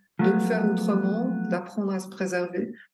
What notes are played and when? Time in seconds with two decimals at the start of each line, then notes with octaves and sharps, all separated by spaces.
0.19 F3 F#3 A3 B3